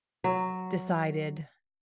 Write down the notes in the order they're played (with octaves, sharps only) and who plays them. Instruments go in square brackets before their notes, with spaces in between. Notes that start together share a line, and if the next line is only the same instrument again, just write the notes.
[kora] F#3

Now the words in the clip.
decided